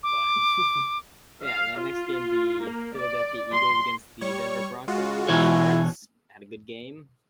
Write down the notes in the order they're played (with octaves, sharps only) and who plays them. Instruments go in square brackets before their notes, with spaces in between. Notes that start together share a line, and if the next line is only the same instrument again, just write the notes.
[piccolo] D6
[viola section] F5
F4
A#3
D5
C6
[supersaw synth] G3 C#5 C#6
G#3 F4 F#4
[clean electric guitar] B2 E3 C#5 [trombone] E4